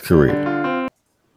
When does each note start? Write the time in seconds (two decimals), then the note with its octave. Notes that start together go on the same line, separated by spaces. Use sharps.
0.12 G3
0.29 D3
0.46 F4
0.64 C4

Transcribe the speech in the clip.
career.